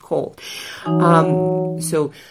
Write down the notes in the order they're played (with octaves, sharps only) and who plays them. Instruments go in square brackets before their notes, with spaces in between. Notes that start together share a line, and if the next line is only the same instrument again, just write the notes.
[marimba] E3 D#4 G#5 [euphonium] F#3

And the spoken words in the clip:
cold. Um, so